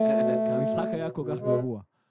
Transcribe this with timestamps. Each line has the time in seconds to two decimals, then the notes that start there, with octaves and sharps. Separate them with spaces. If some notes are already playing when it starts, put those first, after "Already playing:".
Already playing: A3
0.15 B2
0.41 B2
0.66 B2
0.89 B2
1.14 B2
1.38 B2 G#3